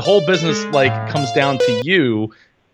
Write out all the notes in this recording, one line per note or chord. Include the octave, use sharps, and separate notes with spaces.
D5
A4
G#3
F5
A2
F5
C5
B4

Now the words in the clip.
whole business like comes down to you